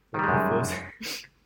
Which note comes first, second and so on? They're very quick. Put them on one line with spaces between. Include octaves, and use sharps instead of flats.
D#3 G3 G#3 F#2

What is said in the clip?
like the first.